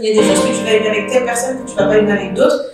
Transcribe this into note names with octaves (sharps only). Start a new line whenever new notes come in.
G#2 D#3 G3 A#3 C5
D5
C5
D2 D3 G3 A#3 D5